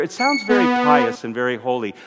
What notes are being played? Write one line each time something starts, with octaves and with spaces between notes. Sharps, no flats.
C#7
B3